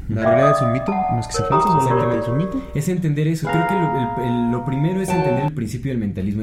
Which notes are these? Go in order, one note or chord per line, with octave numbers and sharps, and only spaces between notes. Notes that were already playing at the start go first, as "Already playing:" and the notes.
D5 E5 F5 G5 D6
D#5 D#6
F#5 A5
A#4 C#5
G4 G5 A#5 D#6
F4 G4 A#4 C#5 D5
G#4 B4 F5 A#5
F#3 G5 A5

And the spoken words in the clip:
La realidad es un mito, no es que sea falsa, solamente es un mito. Es entender eso. Creo que lo, el- el- lo primero es entender el principio del mentalismo.